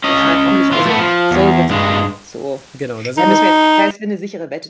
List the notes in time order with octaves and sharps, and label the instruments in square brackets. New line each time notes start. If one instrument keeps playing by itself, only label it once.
[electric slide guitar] C#4 D#5
E3 F4
A3 B3
F3
E2
G2 G#3
[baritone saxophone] D#4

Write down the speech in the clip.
Ja, brauchen wir nicht reden. Also, Soul wird's machen. So. Genau. Da, da müssen wir jetzt, da ist eine sichere Wette.